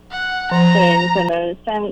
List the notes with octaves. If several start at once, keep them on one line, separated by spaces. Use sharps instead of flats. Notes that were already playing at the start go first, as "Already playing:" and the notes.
F#5
F3 A#5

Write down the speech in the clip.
对你可能三